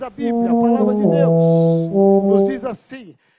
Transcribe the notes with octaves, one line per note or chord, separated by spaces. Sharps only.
A#3
A#3
G#3
E3
G3
G3